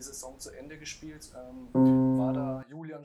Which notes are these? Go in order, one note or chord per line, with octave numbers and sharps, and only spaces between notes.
C3